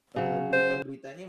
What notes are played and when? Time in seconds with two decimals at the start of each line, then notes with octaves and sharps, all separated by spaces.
0.16 C#3 F#3
0.53 C5